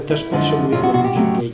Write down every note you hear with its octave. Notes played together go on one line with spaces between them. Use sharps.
E4
F#2 D3 F3 G#3
F2 C3 F3 F4
F#4
F#4
G4
F2 C#3 F#3 A3